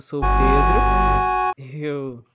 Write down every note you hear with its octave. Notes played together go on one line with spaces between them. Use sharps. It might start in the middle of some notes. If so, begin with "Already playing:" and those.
G1 F#4 G#5